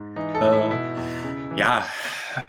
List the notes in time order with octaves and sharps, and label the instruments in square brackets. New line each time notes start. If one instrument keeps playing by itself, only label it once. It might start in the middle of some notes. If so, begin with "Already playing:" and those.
Already playing: [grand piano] G#2
E3 D#4
A4
G#2
E4
B2 E4
E2
C#3
E3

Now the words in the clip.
Äh, ja,